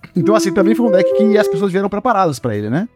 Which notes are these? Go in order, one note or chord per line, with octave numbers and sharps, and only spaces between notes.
E4
C5
G4